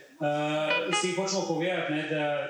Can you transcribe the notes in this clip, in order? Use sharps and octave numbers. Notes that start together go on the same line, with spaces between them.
B4
G#4